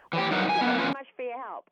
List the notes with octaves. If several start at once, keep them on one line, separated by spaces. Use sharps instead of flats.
E3 G4
G2 F#3 D#4 A#4 B4 F#5
G#5
A#3 B3
E2 C#4 F4 B4